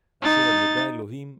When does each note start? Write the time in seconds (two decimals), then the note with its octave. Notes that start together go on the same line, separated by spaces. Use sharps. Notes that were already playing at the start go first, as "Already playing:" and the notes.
0.22 D#4 A6